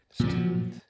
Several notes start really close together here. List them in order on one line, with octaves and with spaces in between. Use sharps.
A#2 F3 F#3